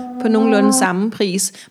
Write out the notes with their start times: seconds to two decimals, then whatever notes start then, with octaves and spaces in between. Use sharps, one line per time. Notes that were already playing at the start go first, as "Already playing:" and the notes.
Already playing: B3
0.36 C4